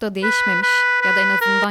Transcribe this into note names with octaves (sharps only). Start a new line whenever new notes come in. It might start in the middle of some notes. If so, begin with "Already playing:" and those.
B4
B4
B4
A#4